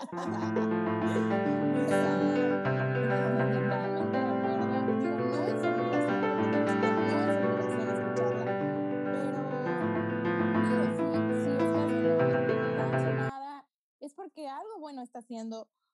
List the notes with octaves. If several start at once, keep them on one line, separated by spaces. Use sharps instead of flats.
F3
A2
A2
A3
F3
A2
A2
A3
G3
D3
D3
B3
G3
D3
D3
B3
G3
C3
C3
B3
G3
C3
C3
B3
G3
G4
A2
C4
G3
G4
A2
C4
A3
F4
B2
D4
A3
F4
B2
D4
G3
A4
A2
D4
G3
A4
A2
D4
G3
B2
B2
B3
G3
B2
B2
B3
G3
D3
D3
B3
G3
D3
D3
B3
F3
A2
A2
B3
F3
A2
A2
B3
E3
E4
A2
B3
E3
E4
A2
B3
E3
C3
C3
A3
E3
C3
C3
A3